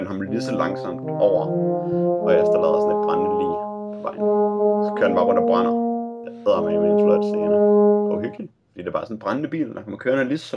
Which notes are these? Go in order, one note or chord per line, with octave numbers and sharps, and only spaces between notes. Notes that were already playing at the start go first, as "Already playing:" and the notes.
C3
D#3
F3
F3
G#3
G#3
G#3
A#3
G#3
G#3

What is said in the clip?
den ham lige så langsomt over, og efterlader sådan et brændende lig på vejen. Så kører den bare rundt og brænder. Det er med en flot scene. Og uhyggeligt, fordi det er bare sådan en brændende bil, der kommer kørende lige så